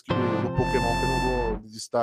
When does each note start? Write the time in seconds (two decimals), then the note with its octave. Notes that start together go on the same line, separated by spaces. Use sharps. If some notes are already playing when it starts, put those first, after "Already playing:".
0.10 G#2 C3 F3 D4 C5
0.56 F#1 A5